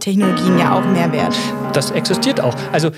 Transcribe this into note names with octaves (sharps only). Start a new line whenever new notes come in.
D#2 B3 D#4
C#3 C#4
G#3 B3
G3
G3
D#2
D#2 G#3
C#3
G3 G#3
D#2
D#2 G3 A#3
C#3
G3